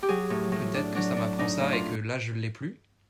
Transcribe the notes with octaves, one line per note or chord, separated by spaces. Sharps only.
G4
F#3 G#4
A2
A2
D4
F#3 D4
D4
D4 D#4
A2
F4